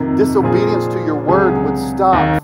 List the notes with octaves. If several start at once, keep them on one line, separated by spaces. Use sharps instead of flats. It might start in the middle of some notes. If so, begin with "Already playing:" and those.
Already playing: F2 C3 D#3 A#3
A#2 F3 C4 F4 G#4
C#2 C3 F#3 C#4 G#4
D#2 D#3 A#3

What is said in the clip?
disobedience to your word would stop.